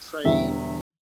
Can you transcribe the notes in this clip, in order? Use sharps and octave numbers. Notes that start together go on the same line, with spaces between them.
E1 E2 D3 G3 E5